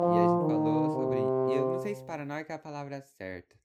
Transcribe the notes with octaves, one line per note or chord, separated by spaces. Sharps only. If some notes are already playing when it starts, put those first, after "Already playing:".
Already playing: F3
D#3
C3